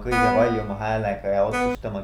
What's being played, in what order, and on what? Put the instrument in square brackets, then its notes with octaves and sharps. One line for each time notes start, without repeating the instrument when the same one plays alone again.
[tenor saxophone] B3
B3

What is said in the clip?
kõige valjuma häälega ja otsustama